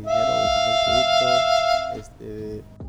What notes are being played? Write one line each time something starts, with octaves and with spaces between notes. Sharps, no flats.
E5 F5